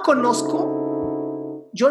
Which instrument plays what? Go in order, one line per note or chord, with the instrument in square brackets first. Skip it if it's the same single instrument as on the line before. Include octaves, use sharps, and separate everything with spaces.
[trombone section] C#3 C4 D#4 E4 F#4 A4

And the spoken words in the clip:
conozco, yo